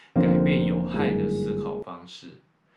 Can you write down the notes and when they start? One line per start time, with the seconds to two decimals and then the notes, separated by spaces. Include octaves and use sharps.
0.16 F1 F2 D3 A#3 C4
0.94 G1 F#2 D#3 G#3 A#3